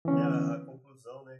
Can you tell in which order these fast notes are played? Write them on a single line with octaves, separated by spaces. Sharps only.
E3 C#4 D3 B3